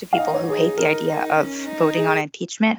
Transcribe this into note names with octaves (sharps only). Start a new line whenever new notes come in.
F5
D#4 D#5
C#5
D#4 G#4
G#4
D#4 A#4
D#4
C#4
D#4
G#4